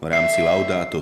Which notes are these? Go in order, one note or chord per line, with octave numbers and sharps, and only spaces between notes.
E5 C7